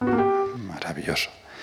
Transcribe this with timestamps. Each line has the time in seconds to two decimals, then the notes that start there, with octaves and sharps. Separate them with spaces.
0.01 B3
0.07 F#4
0.13 A#3
0.18 G4